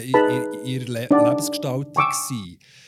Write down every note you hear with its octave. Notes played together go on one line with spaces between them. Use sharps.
D#4 G#4 B4 A5 B5
D4 D#4 D5 F#5
G#5 C#6 D6 E6